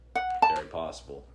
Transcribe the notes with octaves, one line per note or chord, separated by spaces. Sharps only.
F#5
A5